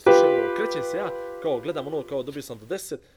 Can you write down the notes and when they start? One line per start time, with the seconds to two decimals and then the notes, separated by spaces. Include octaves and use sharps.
0.06 F4 G4 B4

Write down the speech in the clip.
Slušaj, evo, okrećem se ja, kao gledam ono, kao dobio sam do 10,